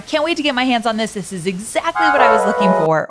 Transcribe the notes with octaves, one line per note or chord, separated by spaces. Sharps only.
F#5 G#5 C6 D#6 F6 F#6
A4 B4 C#5 D#5 F5 F#5
B4 B5
F#3 G#3 A3 B4 D#5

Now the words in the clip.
can't wait to get my hands on this. This is exactly what I was looking for,